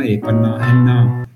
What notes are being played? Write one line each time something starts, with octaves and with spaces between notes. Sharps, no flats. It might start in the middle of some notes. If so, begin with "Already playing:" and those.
B2 D#4 C#5
B2 C6 E6 A6